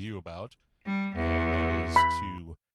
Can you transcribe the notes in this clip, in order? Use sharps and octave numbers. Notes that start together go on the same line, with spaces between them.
G3
E2
B5